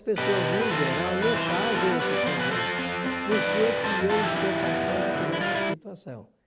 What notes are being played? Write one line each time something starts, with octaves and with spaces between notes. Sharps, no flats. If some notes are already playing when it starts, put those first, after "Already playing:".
B2 G4 B4
B3
B4
E3 A4 C5
F2
E3 B4
C5
B3 G4 B4
B3 F4 A4
B3 G4 B4
D5
F3 C5
B4
F3 A4 C5
C4
C4
F3 B4 D5
C4
F2 A4 C5
E3 F4 A4
E4 G4
F2 E4 G4
B3
G3
D3
E4
G3 F4
E4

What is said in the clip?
pessoas, no geral, não fazem essa pergunta. Por que, que eu estou passando por essa situação?